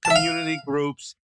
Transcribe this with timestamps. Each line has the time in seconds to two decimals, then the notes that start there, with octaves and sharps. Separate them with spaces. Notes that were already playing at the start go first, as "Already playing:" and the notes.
0.05 A5
0.10 E5
0.16 F5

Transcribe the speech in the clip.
community groups